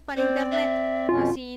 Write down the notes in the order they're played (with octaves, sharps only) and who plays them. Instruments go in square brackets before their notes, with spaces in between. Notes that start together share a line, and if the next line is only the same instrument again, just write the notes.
[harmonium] C4 D5 [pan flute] C5
[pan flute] E5
[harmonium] F2 B2 C#4 [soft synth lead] F4